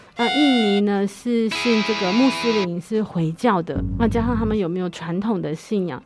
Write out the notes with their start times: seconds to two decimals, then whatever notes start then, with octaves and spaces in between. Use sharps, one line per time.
0.17 F5 F#5
1.52 E4 G#4
3.75 G#1 F#2 C#4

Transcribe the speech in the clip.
啊，印尼呢是信这个穆斯林，是回教的。那加上他们有没有传统的信仰？